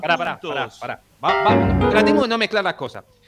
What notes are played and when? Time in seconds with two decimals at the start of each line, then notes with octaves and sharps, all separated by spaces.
1.28 G4 E5 F5 A#5
1.49 G#2 F#3 A3 A#3 C#4 F4
1.62 C2 F#2
1.80 B3 G#4 A#4 B4
1.93 G#3 D4 A4 C5